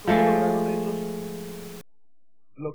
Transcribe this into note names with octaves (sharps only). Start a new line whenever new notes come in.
F3 G#3 A3